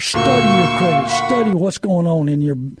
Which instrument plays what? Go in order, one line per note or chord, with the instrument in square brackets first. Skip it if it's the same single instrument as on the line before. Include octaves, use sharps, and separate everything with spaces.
[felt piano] D2 A#2 F#4 [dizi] F5 [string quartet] C#6 E6 G6
[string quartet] F#5 B5 C#6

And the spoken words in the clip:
Study your credit. Study what's going on in your